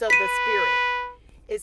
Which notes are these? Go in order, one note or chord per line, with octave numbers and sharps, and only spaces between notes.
B4 B6 D#7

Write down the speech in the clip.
of the Spirit. It